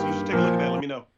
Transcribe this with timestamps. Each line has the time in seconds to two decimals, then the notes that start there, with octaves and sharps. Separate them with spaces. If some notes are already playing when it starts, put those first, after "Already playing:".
Already playing: G2 D#3 A#3 G4
0.32 A#2 F3 A#3